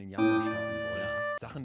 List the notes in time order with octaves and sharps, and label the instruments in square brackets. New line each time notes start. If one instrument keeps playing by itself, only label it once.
[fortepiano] A2 [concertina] G5 D6 D#6
[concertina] D5